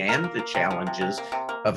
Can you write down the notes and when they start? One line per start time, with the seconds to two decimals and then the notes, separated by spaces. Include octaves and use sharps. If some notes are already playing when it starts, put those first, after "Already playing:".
0.09 A#4
0.24 A#3
0.39 A#3
0.55 C3
0.71 F3
0.87 C3
1.01 C3
1.18 A#3
1.32 C3
1.49 A#3